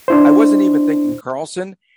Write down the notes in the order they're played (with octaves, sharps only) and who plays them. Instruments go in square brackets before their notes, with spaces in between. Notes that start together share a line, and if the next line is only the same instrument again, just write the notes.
[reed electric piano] D4 E4 C5